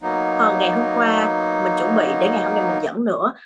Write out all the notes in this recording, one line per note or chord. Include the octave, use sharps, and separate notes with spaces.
F#3 A#3 B3 D#4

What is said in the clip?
ờ, ngày hôm qua mình chuẩn bị để ngày hôm nay mình dẫn nữa.